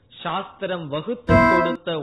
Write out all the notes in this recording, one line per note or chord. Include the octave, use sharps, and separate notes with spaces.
B3 E4 C5